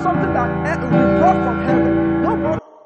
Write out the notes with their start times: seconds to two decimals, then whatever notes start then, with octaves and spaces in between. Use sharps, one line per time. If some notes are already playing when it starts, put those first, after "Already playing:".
Already playing: E2 C#3 E3 G3
0.14 E2 C#3 E3 G3
0.91 E2 C#3 E3 G3
1.67 E2 C#3 E3 G3
2.43 A#2